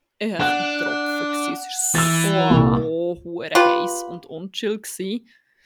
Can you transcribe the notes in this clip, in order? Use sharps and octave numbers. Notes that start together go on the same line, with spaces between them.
D4 F#5 F#6
E3 E6 A6
C2 A#2
F4 G4 B4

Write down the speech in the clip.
echt ein Tropfen war. Es war so hure heiß und unchill gewesen.